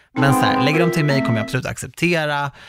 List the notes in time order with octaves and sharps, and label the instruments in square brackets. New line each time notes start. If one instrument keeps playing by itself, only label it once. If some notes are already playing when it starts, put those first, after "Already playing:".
[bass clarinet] C4 [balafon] D#4 A4 A5
[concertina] G#3 B3 G5
[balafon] F4 A#4 [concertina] E5
[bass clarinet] A3 [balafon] C4